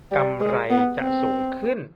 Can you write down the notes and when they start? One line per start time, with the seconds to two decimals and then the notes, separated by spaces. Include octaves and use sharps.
0.11 G3
0.40 G#3
0.70 B3
0.99 C4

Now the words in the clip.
กำไรจะสูงขึ้น